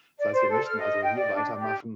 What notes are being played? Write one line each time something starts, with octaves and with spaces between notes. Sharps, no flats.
D5
C5
A4
F6
D#5
G5
D5
D4
G4